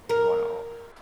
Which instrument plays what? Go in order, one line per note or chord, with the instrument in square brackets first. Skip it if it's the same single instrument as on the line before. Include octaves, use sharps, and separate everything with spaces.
[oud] A#4